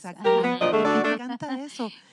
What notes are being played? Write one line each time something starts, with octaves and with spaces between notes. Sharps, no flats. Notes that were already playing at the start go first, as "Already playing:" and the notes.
G4 A#4
B3
A#2 F3 D4 D#5
D3 G#3 A3
D3 D4 F#4 A4 D5
A3 D4